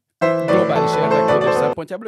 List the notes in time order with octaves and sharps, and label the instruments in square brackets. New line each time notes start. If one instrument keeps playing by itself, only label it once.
[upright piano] E3 C5 E5
A2 B4 D5
E3 A4
B4
A3
A4 C5
B2 B4 D5
D5
A4 C5
B3